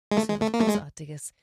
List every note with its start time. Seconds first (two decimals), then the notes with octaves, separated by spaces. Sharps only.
0.12 G#3
0.17 A3
0.29 G#3
0.42 A3
0.54 A#3
0.61 A3
0.68 G#3